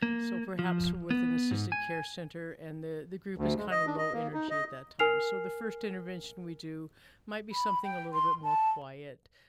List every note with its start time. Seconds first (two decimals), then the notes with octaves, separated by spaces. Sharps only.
0.02 A#3
0.59 F3
1.10 B3
1.51 G#2
1.72 G#5
3.38 D2
3.57 G#3
3.71 D#5
3.87 D4
3.98 D#5
4.13 A#3
4.34 D#4
4.50 D#5
4.99 A#4 G#5 F6 C7 F7
7.52 B5
7.83 G5
8.13 C6
8.43 A5